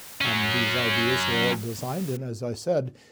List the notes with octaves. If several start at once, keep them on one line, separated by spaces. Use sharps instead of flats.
F#3 C#4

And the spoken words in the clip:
Um, these ideas are all designed, and as I said